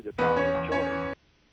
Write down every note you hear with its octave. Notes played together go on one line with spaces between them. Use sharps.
E2 B3 B4
C#4 C#5
E2
C#4 C#5
E3